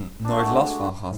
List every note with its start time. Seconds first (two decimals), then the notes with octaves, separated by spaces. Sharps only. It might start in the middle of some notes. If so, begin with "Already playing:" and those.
0.25 D4
0.32 A3
0.39 F#4
0.46 G#3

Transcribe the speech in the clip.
nooit last van gehad.